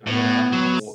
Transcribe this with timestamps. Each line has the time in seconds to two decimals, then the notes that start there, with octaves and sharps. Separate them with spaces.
0.07 A2 B3
0.53 F#3